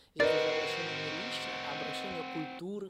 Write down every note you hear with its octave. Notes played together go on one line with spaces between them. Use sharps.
C4 F#4 A#4 B4 D5 D#5 A6 D7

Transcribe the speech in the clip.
Здесь даже обращение не личное, а обращение культуры